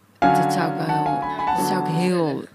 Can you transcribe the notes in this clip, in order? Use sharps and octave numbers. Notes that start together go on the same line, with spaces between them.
D3 F#3 C#4 F5 G#5
F#5 A5
F5 G#5
G#5 B5
G#5 B5
F#5 A5
D3 F#3 B3